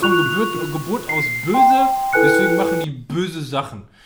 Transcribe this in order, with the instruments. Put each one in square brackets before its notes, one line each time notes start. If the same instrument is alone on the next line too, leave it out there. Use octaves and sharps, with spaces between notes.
[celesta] F4 C#6 F#6 F7
C7
G5 C6
E4 A4 B4 G#5 F#6 C#7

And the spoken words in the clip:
von Geburt, Geburt aus böse, deswegen machen die böse Sachen.